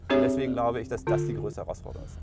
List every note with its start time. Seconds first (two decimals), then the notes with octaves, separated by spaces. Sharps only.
0.10 C4 D4 G4 G#4 C#5 E5
1.07 D3 F4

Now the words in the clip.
Und deswegen glaube ich, dass das die größte Herausforderung ist.